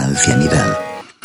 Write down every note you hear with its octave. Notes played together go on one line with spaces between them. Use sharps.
E3 F#5
F#3
C#4 D#5
C#4
A#3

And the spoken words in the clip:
ancianidad.